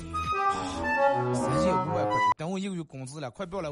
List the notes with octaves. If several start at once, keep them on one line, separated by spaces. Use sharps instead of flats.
D#6
G4
F#2
E2
A5
C#4
B2
D#2
F#3
G#2
B5